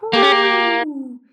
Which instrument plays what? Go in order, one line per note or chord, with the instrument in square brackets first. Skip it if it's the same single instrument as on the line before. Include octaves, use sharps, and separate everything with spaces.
[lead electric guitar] A#3 [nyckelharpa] G4
[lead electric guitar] C#4
A#3